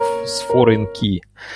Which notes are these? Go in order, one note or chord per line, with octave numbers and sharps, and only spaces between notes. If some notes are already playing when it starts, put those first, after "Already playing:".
Already playing: A#4 C#5
A#4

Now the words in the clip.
с foreign key.